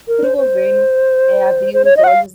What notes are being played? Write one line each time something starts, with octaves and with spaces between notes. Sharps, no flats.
A#4
C5
C5
C5
C#5
D#5
F#5
F5